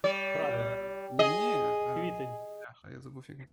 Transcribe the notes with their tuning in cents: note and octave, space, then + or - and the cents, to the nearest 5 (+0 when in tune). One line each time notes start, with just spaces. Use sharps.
G3 +0 D5 -45
G#4 +0 D#5 +0